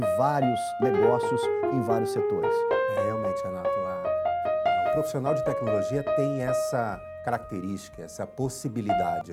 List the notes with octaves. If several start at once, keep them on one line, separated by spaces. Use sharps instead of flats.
D#5
F5
G4
G#4
A#4
A#4
G#4
F4
G4
G#4
A#4
C5
C#5
C#5
C#5
D#5
F5
D#5
F5
D#5
D#5
C#5
D#5
D#5
D#5
F5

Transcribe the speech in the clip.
vários negócios em vários setores? É, realmente, Renato, a, a, o profissional de tecnologia tem essa característica, essa possibilidade,